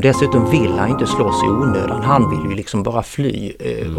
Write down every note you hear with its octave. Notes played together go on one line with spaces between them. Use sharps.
F2 C6
F2
F3
C2
C2 D#6
D#6
G#3 C6
F2 A#5
C6
F1 D#6
F6
F2 D#6
G#3
D#2 C6
D#2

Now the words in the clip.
Dessutom vill han inte slåss i onödan. Han vill ju liksom bara fly eh, mm.